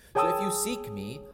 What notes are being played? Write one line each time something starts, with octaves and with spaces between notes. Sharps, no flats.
G#4 C#5 G5 A5 D#6 E6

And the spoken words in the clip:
So if you seek me,